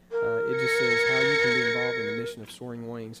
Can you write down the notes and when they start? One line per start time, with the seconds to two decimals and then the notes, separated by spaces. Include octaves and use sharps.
0.12 A#4
0.53 G#6 A#6 C#7